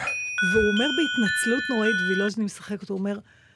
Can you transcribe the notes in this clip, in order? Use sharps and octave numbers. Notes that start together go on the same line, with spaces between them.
D#7
F#6
G7
A6
F#6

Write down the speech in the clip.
והוא אומר בהתנצלות נוראית, וילוז'ני משחק אותו, הוא אומר,